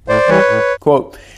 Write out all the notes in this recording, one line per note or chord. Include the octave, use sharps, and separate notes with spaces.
A2 C5 D5
E3 G3 B4 C#5
A2